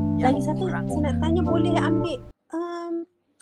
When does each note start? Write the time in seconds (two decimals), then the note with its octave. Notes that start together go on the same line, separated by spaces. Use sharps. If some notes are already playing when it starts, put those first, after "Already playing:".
Already playing: G2 E3 A3 D4
0.33 C3 G3 C4
0.90 F2 E3 A#3
1.46 A#2 G3 D4 F4 A4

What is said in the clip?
Lagi satu saya nak tanya boleh ambil um,